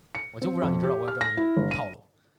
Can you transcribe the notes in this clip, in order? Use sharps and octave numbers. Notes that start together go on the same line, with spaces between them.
C#7
C4
F2
G4
F6
A#6
E4
G1
D#7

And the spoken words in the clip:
我就不让你知道我有这么一套路？